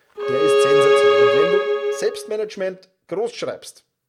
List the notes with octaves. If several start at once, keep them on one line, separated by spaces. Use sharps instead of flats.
G#4 C#5